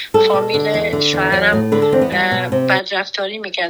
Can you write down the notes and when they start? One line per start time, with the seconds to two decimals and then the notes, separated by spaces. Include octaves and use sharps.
0.14 G3 A4
0.34 B2
0.54 D3
0.74 E2
0.93 D3
1.13 E2
1.32 F#3
1.53 A2
1.72 D3 B4
1.82 A4
1.92 E2 C4
2.01 B3
2.12 G3
2.31 B2
2.52 C3